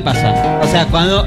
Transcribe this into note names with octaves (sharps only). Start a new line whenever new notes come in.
D#3 F#5
D#3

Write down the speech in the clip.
pasa. O sea, cuando